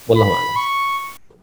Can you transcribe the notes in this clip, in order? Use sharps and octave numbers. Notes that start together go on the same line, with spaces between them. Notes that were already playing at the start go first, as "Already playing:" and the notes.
B5
C#6